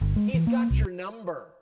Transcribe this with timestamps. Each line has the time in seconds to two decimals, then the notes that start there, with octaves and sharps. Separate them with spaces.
0.01 G1
0.16 G#3
0.34 E3
0.47 A#3
0.70 C2